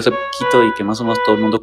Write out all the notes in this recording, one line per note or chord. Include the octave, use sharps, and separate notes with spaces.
C#5
B4
B4